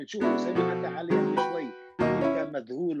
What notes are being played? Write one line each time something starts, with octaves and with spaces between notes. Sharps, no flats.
G#3 B3 D4 E4 F#4
B2 F3 F#4 A4
D#3 F#3 G#3 C4
F#4 B4 G5 B5
D#2 B2 A#3 D#5
C#4 E4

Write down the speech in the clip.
نشوفه زي ما حكى علي قبل شوي كيف كان مذهول